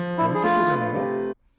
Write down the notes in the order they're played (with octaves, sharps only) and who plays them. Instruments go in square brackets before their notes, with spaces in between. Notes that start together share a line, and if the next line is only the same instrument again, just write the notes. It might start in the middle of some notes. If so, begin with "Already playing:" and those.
Already playing: [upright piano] F3
[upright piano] D4 [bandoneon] E4
[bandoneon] G#4
[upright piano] A3 [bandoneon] F4
[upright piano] B4
C3